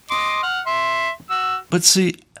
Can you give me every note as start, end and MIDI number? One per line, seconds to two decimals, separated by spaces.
0.10 0.42 75
0.10 0.42 84
0.10 0.42 86
0.43 0.60 78
0.43 0.60 89
0.67 1.10 76
0.67 1.10 84
1.30 1.56 66
1.30 1.56 88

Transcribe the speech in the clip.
But see,